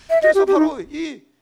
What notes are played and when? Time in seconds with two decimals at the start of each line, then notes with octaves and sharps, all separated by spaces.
0.10 E5
0.22 D#5
0.35 G4
0.47 G4
0.56 D#4